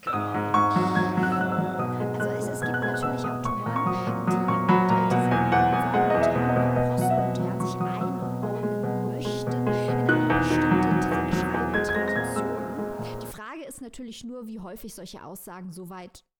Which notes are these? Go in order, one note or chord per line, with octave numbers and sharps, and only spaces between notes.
E6
G#2 D#6
G#2
G#2 C#6
F#3
F#3 G#6
F#3
F#6
E6
G#2 F#6
E6
F#3
B2 D#6
G#3
G#3 F#6
G#3
B2 G#6
F#6
G#3 G#6
F#6
B2 E6
B2 D#6
A#2 C#6
A#2
C#6
F#3 D#6
A#2
F#3 D#6
A#2 C#6
F#3 B5
A#2 A#5
B2 F#5
E2 G#5
E2 F#5
E2 G#5
G#3 F#5
E2 D#5
E5
B2
D#5
B2
B2 D#5
F#3 F#5
E5
B2 D#5
F#3
F#3 C#6
F#3 D#6
F#3 E6
B2
G#3
G#3
B2
G#3
G#3
B2
G#3
B2
D#3 F#6
E2
D#3
F#3
F#3
E2
F#3
E2
G#3 G#6
G#6
G#3 A#6
A#6
A#2 G#6
G#3 E6
G#3
G#3
A#2